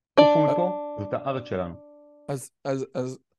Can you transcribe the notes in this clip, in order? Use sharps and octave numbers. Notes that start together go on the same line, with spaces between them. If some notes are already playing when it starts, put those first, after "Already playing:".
D4 D5